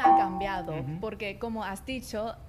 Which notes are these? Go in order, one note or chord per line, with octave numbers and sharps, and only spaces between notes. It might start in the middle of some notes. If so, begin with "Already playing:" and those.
E4 F#4 G5 C#6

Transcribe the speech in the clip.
ha cambiado, porque como has dicho,